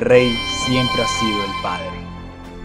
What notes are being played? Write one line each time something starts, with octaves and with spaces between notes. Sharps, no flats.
G5 C6